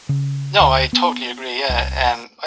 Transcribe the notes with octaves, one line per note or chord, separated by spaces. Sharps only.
C#3
D2
B3
C2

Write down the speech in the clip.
no, I totally agree. Yeah, um,